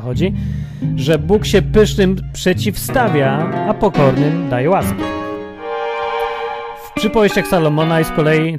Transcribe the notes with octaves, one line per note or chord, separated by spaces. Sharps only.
D2 A#2 G3
A1 D#3 C4
E1
A#1 C#3
G#2 C3
B2 D#3 D#5
C4 F#4
G#2
C3
F3 F4
E3 F#3 B3 C4 E4 F#4
C#4
F2 A2 F#3 G3
D#4 G#4 C#5
A#4 D5 G5 G#5 C6
D4
G4 G#5 G6
F#3 B3 F5